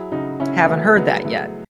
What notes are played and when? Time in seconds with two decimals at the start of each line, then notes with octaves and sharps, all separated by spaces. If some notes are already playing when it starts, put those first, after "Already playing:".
Already playing: F#3 E4 G#4
0.12 C#3 D#4 F#4
0.40 C#3 C#4 E4
0.63 B3
0.68 F#3 A3 C#4
0.96 F#3 G#3 B3
1.25 F#3 A3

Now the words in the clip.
haven't heard that yet.